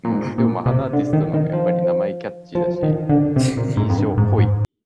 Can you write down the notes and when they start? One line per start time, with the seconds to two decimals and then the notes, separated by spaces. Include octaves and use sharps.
0.05 A#2
0.12 G#2
0.38 A#2
0.66 C3
0.93 D3
1.13 D#3
1.34 D#3
1.53 F3
2.55 F3
2.83 D#3
3.09 D3
3.36 C3
3.57 A#2
3.77 G#2
3.89 F2
3.98 G2
4.17 G#2
4.38 G#2